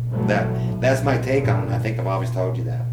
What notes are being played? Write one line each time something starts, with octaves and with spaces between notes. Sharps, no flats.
G1 E3 F#3 G3 A3
B1 A2
B1 C3
E2 G2 A#2 D3